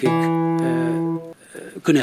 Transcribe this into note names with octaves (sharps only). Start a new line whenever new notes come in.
E3